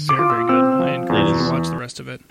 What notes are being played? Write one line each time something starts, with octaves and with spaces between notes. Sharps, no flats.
D6
F4
E6
C4 E6
F3
E2
E2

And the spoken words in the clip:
very, very good. I encourage It you is. Mm-hmm. to watch the rest of it.